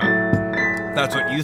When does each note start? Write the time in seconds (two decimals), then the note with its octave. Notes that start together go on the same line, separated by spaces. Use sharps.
0.01 A2 F#3 A3 A6
0.53 A6
0.57 B6
1.12 G#6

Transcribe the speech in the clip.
um, that's what you